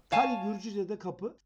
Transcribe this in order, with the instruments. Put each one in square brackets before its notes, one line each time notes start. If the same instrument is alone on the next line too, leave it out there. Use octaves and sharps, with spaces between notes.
[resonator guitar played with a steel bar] C#5 F5 G#5 A5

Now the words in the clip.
Kari Gürcüce'de kapı.